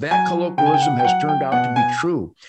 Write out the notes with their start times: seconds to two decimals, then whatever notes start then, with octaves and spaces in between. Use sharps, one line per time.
0.11 F#3 G#5
0.58 C#3 G5
0.66 G#5
0.74 G5
0.82 F#5
0.99 G5
1.04 F#3 F#5
1.29 G5
1.52 B2 F#5
1.76 G#5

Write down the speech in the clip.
that colloquialism has turned out to be true.